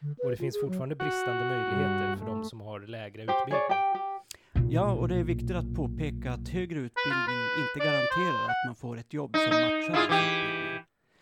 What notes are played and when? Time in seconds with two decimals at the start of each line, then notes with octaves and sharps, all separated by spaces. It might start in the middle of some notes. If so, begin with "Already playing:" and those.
0.02 D3
0.19 B4
0.40 F4
0.53 G#4
0.68 F#3
1.00 F#4
1.65 G2 G3
2.19 A3
3.28 G4 C5
3.51 G#4 C#5 D5
3.69 G4 G5
3.95 G4
4.55 B1 A#2
6.97 B4
7.10 F4
7.28 B4
7.80 D5
8.11 C5
8.48 F#5
9.34 D#4
9.51 D#4
9.94 E4 F4 G#4
10.09 E3 G4